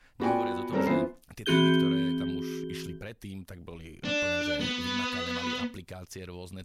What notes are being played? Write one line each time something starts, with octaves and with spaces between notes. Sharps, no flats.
B3 F4 F#4 D5 G5 G#5
G3 C4 C#4 A4 A#4 C5
E3 B3 F4 C5 C7
E3 C4 F#4 G#4 G6 G7
D4
B3